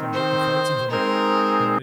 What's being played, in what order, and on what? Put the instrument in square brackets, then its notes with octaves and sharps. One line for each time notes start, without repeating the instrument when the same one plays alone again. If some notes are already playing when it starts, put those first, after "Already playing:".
Already playing: [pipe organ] D#3 C4 D#4
[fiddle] C5
[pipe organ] G#3 C4 D#4 G#4 C5 [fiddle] A#4